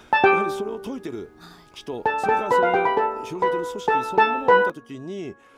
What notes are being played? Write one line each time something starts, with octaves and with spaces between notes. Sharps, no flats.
A5
G4 G5
A4 A5
G5
A4 A5
B4 B5
F5
G4 G5
B5
A4 A5
B4 B5
A4 A5
A4 A5
B4 B5